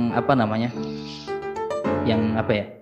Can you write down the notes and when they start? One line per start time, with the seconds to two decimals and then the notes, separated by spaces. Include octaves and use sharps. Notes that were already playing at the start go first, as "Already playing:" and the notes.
Already playing: F#2 D3 F#3
0.10 A4
0.14 G4
0.72 D2 D3 A3
1.27 G4
1.42 G4
1.56 A4
1.70 D5
1.84 F#1 F#2 D3 A3 D4 C5
2.12 A#4